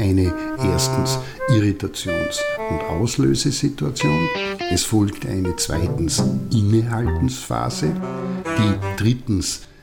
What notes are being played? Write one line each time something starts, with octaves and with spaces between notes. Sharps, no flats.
D#4
C3
C5
D5
D5
A3
B4
G3
F4
A#4
G1 G#2 E4 B4
B2 D3
G#2 C3 F3 G3 G#3
E2 G4 A#5 A6
F#3
C3
G2 E3
G3